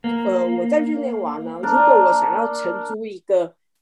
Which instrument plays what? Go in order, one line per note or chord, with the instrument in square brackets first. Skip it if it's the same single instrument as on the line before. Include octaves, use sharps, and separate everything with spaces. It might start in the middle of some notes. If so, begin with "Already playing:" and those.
[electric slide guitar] A#3
[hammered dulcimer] D4 A#4